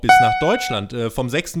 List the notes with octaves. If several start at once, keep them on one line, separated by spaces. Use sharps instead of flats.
F#5